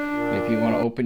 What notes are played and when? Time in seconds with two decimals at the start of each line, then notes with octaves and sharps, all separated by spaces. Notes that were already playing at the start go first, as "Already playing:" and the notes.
Already playing: D4
0.11 A#2
0.56 B2